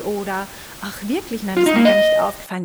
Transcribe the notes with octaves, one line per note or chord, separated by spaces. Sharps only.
F4
D#4
A#3
D#5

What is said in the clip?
oder ach wirklich, nein, das ist mir gar nicht aufgefallen,